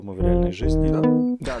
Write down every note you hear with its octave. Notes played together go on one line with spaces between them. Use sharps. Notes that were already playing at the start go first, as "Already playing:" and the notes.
E1 F3
D#1 D#3
B3